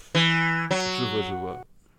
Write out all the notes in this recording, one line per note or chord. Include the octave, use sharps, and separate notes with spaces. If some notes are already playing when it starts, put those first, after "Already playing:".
E3
F#3